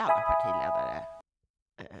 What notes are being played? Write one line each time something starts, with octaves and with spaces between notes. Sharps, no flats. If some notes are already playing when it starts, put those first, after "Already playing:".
E5 G#5 B5 D#6